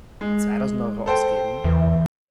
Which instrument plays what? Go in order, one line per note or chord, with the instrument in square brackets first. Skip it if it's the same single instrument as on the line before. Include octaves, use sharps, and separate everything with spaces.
[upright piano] G#3
A4 C5 G5
[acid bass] E2 [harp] E3